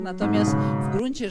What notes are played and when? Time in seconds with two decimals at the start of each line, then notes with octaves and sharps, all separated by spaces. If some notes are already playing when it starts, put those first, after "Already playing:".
Already playing: F#3
0.22 G#2
0.34 B2
0.47 C#3